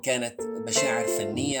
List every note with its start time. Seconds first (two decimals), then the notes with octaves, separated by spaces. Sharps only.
0.39 A#3 A4
0.76 A3 C5
1.08 F4
1.33 A#2 D#3